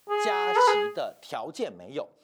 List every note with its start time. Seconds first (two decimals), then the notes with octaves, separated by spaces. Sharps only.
0.10 G#4
0.57 B4
0.68 G#4